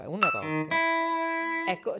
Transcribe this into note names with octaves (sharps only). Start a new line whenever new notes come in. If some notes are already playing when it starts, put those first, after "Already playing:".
E6
D#3
E4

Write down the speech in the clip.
è una rocca Ecco,